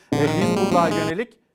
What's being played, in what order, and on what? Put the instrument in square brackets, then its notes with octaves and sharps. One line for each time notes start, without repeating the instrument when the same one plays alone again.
[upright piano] A#1 [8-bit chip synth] D3
[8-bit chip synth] D#3
[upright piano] A#2 G#3 [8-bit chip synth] F3
[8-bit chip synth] G3
[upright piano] A#1 [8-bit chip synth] F3
[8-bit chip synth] G#3